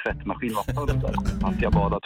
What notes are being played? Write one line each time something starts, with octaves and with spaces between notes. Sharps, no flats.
D3
C3
C3
G3
G3
G3
F#3
G3
E3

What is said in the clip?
tvättmaskinen var sönder. att jag bad att